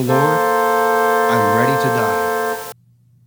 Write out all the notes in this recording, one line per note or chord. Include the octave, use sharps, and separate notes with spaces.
A#3 A4 C5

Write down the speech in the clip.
Lord, I'm ready to die.